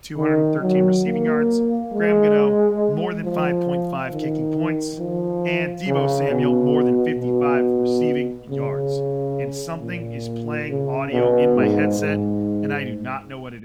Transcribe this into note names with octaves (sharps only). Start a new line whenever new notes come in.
D#3
F#3
A#3
G#3
F3
D#3
F3
C#3
B2
B2
C#3
A#2
C#3
B2
G#2
G#2